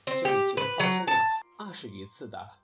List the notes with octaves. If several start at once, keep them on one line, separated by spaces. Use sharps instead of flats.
C4
G4
B4
F#3
A5